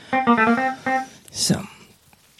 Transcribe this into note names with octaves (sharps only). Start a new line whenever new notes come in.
C4
A#3
A3
A#3
C4
C4